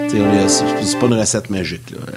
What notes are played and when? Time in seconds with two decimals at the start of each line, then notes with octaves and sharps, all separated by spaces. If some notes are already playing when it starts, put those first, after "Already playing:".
Already playing: D4
0.22 A3 C4 G4
0.57 D4
0.93 G4 C5 A5